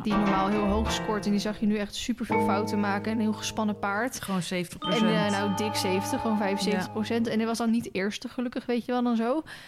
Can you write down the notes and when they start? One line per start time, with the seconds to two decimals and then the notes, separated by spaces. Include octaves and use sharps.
0.10 C3 E3 G3 A#3 C#4
0.26 D3 G3 G#3 C4 D#4 E4
0.52 C3 E4
0.85 E3 F3 E4 G4 A#4 A5
2.29 G#2 A#4 A5 C#7
4.82 D4 D#4 D#6 G7
5.23 G#2 G#5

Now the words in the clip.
die normaal heel hoog scoort. En die zag je nu echt super veel fouten maken. En een heel gespannen paard. Gewoon 70 En eh, nou, dik 70, gewoon 75 procent. En hij was dan niet eerste, gelukkig, weet je wel, dan zo.